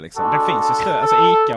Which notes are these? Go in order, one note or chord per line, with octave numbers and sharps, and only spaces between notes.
G#3 D4 F#4 A4
A4
A4